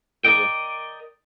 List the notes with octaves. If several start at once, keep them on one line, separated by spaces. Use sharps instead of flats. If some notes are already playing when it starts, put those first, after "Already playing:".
A#4 D5 D#5 G5